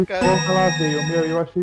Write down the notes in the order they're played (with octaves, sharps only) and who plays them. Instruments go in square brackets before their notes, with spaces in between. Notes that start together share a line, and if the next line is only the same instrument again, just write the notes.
[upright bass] D#3 F3 [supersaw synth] B3 E7 [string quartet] G#5 A#6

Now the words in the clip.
E cara. como ela veio, meu, eu achei